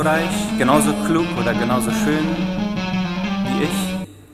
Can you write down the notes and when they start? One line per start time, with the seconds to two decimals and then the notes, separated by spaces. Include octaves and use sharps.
0.02 F3
0.15 F#3
0.32 G#3
0.49 A3
0.61 A#3
0.72 A3
0.84 G#3
1.18 F3
1.36 F#3
1.54 G#3
1.71 A3
1.89 A3
2.00 G#3
2.12 F3
2.23 F#3
2.35 F3
2.41 F#3
2.58 G#3
2.76 F#3
2.93 F#3
3.04 F3
3.16 F#3
3.23 G#3
3.28 G3
3.45 G3
3.63 F3
3.72 G3
3.80 F#3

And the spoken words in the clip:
reich, genauso klug oder genauso schön wie ich,